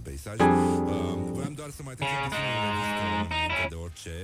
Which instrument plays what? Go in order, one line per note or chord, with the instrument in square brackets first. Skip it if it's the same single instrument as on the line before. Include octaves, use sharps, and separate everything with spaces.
[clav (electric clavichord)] F2 G3 D4 G#4 G#5
[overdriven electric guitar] C#3
G#3 D#4
D#4
C#4 E4